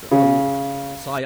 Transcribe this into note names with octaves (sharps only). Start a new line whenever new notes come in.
C#3